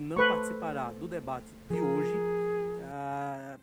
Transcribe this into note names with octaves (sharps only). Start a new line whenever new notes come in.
A3 A4 B4 C5 C#6
F3 G#4 A#4